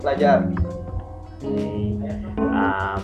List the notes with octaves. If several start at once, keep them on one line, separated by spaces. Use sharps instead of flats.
G2 F3 C#4
C5
C#3 G#3 D#4
G#3
A3 C#4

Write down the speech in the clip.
pelajar. Oke, uh,